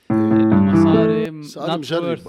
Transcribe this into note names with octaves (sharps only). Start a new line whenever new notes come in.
A2
A2
G2
E3
A3